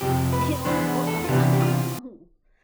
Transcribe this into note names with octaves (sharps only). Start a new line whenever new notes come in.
F2 C3 F3 G4
B4
E2 C3 E3 B3 D4 C5
A4
F4
C3 E3 B3 D4 G4
G4
F4